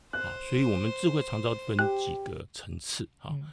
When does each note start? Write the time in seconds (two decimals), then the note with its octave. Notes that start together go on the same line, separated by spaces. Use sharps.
0.13 C5 F#6
1.79 G4 F#6